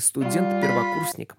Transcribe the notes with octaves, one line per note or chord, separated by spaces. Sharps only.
G3 F4
B5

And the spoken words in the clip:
студент-первокурсник